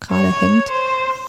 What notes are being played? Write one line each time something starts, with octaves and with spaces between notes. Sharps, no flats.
C#5
C5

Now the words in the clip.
gerade hängt.